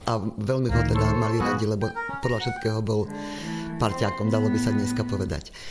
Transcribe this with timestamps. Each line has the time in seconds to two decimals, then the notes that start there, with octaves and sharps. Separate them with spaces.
0.70 C#2 A2 D#3 A#3
0.95 A4 C5 C#5
1.40 G#2 F3 B3 F#4 G#4
1.81 G5
1.95 A#4
2.08 C#4
2.23 A#5
2.40 F#5
2.57 G5
3.01 D3 G#3
3.41 E3 A3
3.88 C4 C5
4.22 A2 B3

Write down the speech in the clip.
A veľmi ho teda mali radi, lebo podľa všetkého bol parťákom, dalo by sa dneska povedať.